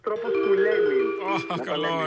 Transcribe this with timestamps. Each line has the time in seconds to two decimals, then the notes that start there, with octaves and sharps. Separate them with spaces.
0.16 A#4
0.25 G4
0.35 E4
0.43 G4
0.58 A#4
0.71 G#4
0.86 G4
0.99 E4
1.28 E4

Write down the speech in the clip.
τρόπος του Λένιν. Oh, καλό,